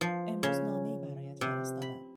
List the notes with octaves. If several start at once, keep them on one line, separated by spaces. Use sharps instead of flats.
F3
C#3
C3
B5